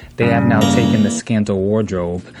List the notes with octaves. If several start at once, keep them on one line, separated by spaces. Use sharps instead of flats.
G2 C#3
E2 A#3 A#5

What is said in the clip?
they have now taken the Scandal wardrobe,